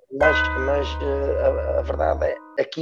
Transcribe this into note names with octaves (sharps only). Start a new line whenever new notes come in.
D2 D#4 B4 C5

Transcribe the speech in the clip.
mas mas uh, a, a, verdade é, aqui